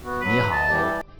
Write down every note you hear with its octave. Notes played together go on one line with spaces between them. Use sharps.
B3 F#4
F#3 B4
D#5 A5
E3 G3 G4